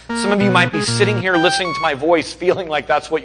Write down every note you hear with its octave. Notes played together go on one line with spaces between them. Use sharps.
A#3
B2
G#3
A#2
G5
C#6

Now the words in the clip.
Some of you might be sitting here listening to my voice feeling like that's what